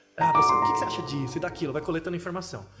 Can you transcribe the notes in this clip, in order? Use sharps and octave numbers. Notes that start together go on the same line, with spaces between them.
A#5
D6
C6
A#5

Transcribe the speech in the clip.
Ah, você, o que, que você acha disso e daquilo? Vai coletando informação.